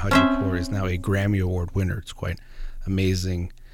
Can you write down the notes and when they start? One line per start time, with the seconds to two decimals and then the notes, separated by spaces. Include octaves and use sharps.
0.11 C4 C#4 C5 E5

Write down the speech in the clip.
Hajipour is now a Grammy Award winner. It's quite amazing